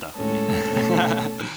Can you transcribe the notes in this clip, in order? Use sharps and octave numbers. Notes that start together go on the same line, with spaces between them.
A2 G#3 C#4 A4
B2 A3 C#4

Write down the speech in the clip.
stuck with me. I'll,